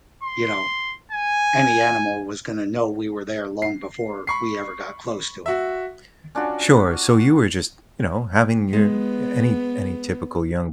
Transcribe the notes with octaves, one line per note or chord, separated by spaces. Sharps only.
C6
G#5
C7
B5 C#6 C7
F#4 E5
C#4 D4 F4 F#4
G#3 B3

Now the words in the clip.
you know any animal was going to know we were there long before we ever got close to it. Sure. So you were just, you know, having your any any typical young